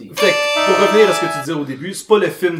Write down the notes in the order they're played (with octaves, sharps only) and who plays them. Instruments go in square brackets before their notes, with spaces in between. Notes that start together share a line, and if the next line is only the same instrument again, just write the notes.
[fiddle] D5 A5
[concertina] D#4 E5
E5 G#5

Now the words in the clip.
Fait que, pour revenir à ce que tu disais au début, c'est pas le film